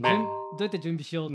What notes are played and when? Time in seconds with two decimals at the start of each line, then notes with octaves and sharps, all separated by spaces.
0.04 G4 D#5 A5 A#5 C6